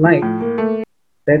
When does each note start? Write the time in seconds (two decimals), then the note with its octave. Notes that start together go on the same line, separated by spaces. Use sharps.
0.05 F3
0.22 A2
0.41 A#3
0.58 A3